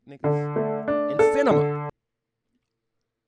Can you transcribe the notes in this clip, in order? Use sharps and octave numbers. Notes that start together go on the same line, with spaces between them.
D3
A3
D4
A4
D3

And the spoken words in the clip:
niggas in cinema.